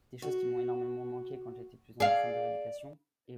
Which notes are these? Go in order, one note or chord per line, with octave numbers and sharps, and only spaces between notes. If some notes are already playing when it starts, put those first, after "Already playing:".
F#4
G#4 D5 F5